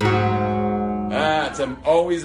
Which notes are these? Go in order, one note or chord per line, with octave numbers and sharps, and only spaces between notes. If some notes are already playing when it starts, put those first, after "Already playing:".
G#2 F#3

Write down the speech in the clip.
Ah, it's a, always